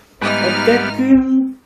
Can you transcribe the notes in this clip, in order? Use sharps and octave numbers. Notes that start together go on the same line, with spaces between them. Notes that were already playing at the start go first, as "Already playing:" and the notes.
G#2 G3 B3 D#4 E4 F6